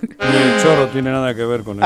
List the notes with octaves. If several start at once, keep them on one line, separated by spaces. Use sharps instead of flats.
G#3 C4